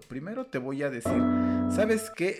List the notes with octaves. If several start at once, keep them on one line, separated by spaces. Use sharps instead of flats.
F#2 B3 D4 E5